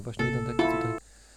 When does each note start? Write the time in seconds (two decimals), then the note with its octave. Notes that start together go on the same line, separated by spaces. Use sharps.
0.19 G#1 C3 A#3 A4
0.59 E4 F4 A4